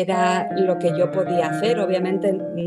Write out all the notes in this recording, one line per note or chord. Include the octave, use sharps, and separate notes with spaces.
G#3 F5
F3 D#4
D#3 D5
D3
D#3
D#3 F5
F3
D#3
F3 B4
D#4
D5